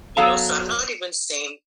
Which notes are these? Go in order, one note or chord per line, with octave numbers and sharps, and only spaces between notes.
F#3 B3 A4 F5 A#5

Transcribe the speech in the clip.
You know, so I'm not even saying